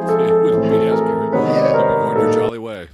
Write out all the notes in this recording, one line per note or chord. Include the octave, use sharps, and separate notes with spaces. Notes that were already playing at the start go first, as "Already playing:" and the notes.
Already playing: F3 G#3 C4 E4 G#4 C5
A4
A4
A2 E3 A3 C4
A4
G#4 A#4
C3 D#3 G#3 B3 B4 C#5
D#5
D5
C#5
A#4 C5
A#2 G3 A#3 D#4 A4 B4